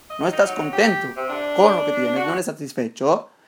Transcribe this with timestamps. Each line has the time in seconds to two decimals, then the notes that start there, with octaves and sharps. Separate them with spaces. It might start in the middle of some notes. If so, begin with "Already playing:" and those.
0.10 D#5
0.33 D#4
0.47 F#3
0.72 G4
1.17 C3
1.29 D4
2.16 F#4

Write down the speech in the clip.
no estás contento con lo que tienes, no eres satisfecho,